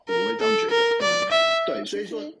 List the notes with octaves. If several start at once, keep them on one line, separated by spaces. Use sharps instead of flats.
A#4
A4
A#4
D5
E5